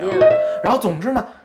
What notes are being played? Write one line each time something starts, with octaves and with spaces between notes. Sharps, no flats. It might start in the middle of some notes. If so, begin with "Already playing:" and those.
F#4
D#5
E5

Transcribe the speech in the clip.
肯定啊。然后总之呢，